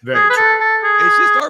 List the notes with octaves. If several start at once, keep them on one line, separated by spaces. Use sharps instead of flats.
G#4
B4
A4
A4
G#4